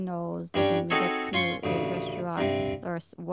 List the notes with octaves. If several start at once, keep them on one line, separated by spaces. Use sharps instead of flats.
G2 G3 C#4 D4
C4 D#4 F#4 G#4 A4 C#5
C#4 F4 C6 C#6
A1 D2 C#3
G2 C3